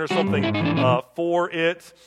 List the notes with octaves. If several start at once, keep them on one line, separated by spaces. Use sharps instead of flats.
G3 F#4
G#2
G#2 E4
D#4
E3 D4
A#2 C#4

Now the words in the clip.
or something uh, for it.